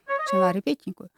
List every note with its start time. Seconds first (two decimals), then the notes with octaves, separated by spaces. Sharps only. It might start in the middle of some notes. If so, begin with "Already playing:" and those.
0.09 C#5
0.18 D#5
0.28 C#5